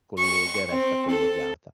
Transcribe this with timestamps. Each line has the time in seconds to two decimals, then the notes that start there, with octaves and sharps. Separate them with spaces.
0.19 C#6
0.71 C4
1.10 A4